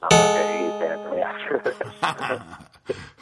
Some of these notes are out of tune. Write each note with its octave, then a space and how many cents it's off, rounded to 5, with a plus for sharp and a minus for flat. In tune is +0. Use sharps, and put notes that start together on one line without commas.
G#3 +0 A4 -20 F#5 +0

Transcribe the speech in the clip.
I'm not paying. He's paying for me after.